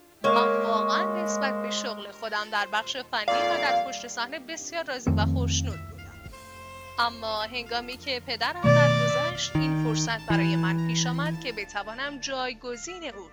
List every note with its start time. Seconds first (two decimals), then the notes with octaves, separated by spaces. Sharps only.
0.24 G#3 A#3 C#5
3.28 F2 A#2 D5 F5
5.07 F2 D#3 A3 C4
8.64 B2 D#3 A3 D5
9.55 D#3
10.30 E3